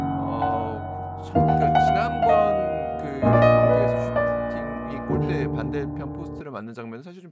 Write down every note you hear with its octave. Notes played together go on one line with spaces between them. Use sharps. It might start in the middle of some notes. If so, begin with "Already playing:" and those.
Already playing: F#1 F#2 D#3 F#5
F#5
D#2 D#3 F5
F#5
F5
F#5
F5
F5
D#5
A#1 A#2 D#5
D5
D#5
D5
B4
D5
D#2 D3